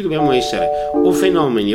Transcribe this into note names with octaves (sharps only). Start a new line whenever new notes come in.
A4 D5 F#5
A4 D5 F#5
D4 F4 A4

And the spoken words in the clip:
dobbiamo essere o fenomeni